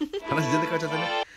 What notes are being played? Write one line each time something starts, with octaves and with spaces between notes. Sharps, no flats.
A3 E4 B4
F4 A4 D5 G5